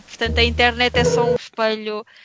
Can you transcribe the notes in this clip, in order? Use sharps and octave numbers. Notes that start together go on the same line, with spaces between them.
D#2 D#3
E2 C#3 E3 B4
A#4
B4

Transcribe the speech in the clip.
Portanto, a internet é só um espelho